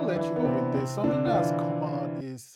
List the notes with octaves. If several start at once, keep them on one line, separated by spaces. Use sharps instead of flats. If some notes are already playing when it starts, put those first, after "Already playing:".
Already playing: D3 E3 D4 E4
E3 E4
B3
C3 C4
C3 C4
D3 D4
F4
E3 E4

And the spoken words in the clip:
let you go with this. Something that has come out is